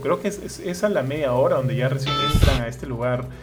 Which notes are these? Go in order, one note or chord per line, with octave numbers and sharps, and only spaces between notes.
C5
C#3
A4
B1